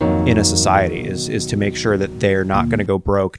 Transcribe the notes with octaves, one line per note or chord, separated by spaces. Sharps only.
F2 G#2 D#3 F#3 A#3
D1 B2
D2 A#2